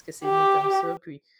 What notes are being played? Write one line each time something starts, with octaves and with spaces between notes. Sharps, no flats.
G4